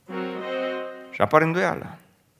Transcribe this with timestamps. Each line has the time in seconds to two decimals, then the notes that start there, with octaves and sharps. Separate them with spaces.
0.09 F#3 C4 F#4 A#4
0.41 C4 F#4 C5 D#5